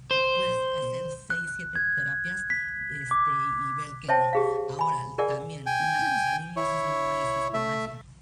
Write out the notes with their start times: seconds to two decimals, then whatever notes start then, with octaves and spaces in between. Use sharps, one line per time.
0.11 C5
1.30 F#6
1.76 G#6
2.50 B6
3.11 D6
4.08 C5 C#5 E5 G5 A5
4.33 G4 G#4 F5
4.79 G#5 B5
5.18 G#4 A#4 D5 F#5 G#5
5.66 G5 G#5
6.57 E4 C#5
7.54 A3 E5